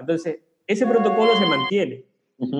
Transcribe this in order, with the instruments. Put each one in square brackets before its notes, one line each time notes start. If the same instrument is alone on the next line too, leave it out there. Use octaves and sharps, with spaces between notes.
[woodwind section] F#4 C#5 [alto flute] F5
[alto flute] B3 [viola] C6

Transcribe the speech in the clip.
Entonces, ese protocolo se mantiene.